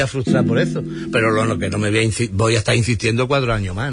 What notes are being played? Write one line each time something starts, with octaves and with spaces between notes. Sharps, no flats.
D#3 G3 G#3 B3 E4 F4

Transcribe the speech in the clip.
a frustrar por eso. Pero lo, lo que no me voy a, voy a estar insistiendo cuatro años más,